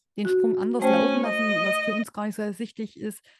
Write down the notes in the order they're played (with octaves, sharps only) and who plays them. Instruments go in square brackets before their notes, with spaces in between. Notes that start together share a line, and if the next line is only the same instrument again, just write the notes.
[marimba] F#4
[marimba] A3 C5 G5 [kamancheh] C#4
[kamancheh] D#5